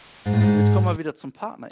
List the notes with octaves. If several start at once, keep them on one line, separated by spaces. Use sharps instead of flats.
G#2
A2
G#2